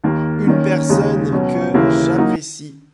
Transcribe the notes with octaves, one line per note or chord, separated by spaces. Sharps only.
D#2 D#3 A#3
D#3 A#3 C#4
D#2 C#3 G#3 D#4
B2 F#3 C#4
D#2 C#3 E3 A#3 E4
F#3 A#3 D#4